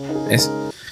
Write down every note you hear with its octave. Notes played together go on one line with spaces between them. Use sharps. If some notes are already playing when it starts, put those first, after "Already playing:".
Already playing: C#3
D#4 A#4
G#4
G#3
A#4
C#3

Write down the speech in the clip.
¿Es?